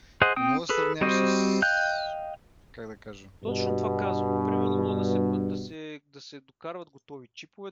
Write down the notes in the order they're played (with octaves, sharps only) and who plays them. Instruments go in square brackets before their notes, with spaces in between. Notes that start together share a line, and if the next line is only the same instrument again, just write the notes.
[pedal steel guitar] G#4 C5 D#5 F#5
C4 G5 D#6
G#4 A4 B4
G3 C4 F#4 C5 D#5
D#5 F5 G5 F#6 G6
[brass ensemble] G2 B2